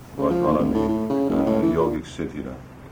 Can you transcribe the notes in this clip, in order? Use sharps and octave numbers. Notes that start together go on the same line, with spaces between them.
C#3
F3
D#2
G#1
A2
A2
C#3
F#1
A2
E3
A#2